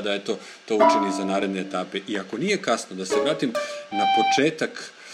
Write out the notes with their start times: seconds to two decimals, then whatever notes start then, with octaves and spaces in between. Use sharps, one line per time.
0.79 D4 E5 F5 B5
3.10 D#4 G#4 C#5
3.55 D5 G6
3.93 G5